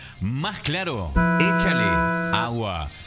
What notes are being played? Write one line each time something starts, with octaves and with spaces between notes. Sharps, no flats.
F3 E4 B4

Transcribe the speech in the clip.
Más claro, échale agua.